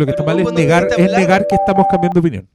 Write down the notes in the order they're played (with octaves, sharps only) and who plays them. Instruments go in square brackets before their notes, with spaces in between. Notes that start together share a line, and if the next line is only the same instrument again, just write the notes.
[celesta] D5
E4
B4
D5
D5
D5
G5
G5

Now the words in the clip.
Lo que Pero está mal es negar, es negar que estamos cambiando de opinión.